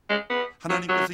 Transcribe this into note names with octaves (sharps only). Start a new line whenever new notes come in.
G#3
B3
F#3
F#3